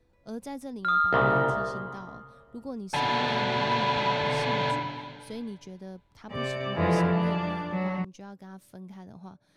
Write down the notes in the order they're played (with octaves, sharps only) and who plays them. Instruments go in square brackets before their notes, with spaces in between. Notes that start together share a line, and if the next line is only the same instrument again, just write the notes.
[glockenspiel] D#6 F6
[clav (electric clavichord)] C2 A#2 C#3
[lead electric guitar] B2 D3
[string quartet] C3 D5
F2 D3 E3 F3 G#3
D4
F#3